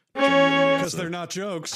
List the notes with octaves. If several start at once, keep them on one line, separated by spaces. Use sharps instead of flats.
C#4 C#5